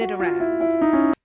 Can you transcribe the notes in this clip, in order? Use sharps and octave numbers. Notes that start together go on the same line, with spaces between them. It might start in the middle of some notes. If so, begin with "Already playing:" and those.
F#4
F4
E4
E4
D#4
C#4